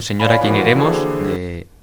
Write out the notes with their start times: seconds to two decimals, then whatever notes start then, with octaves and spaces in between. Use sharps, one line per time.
0.20 C#5 D5 F5 G#5 B5
0.41 E3 F3 A#3 F4 F#4
0.76 D3 E3 G4 G#4 C5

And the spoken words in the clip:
Señora, ¿quién iremos? de,